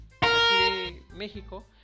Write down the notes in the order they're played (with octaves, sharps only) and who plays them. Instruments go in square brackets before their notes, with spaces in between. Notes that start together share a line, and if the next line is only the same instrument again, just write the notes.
[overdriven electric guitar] A#4